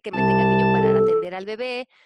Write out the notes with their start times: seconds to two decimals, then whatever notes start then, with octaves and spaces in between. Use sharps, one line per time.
0.13 C2 A5
0.77 A4